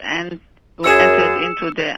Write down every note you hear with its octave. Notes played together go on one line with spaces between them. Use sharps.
F#2 G#4 E6 C#7 E7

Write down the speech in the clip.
en- entered into the